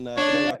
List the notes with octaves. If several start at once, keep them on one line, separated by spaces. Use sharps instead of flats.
D4 C#5